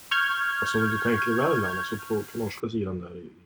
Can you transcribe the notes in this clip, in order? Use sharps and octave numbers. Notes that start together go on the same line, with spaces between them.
C#6 F6 G6 G#6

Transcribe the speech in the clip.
Alltså om du tänker i Värmland, alltså på, på norska sidan där i,